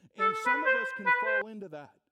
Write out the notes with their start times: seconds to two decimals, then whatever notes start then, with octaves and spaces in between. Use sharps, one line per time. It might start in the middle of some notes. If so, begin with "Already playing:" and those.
0.20 A4
0.46 B4
0.66 C5
1.06 B4
1.26 C5